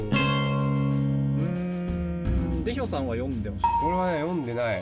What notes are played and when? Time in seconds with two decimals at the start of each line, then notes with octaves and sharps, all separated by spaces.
0.12 C#2 C#4 C5
1.88 D#2
2.25 B1 F2
3.64 A#5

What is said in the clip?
うーんデヒョさんは読んでました俺はね、読んでない。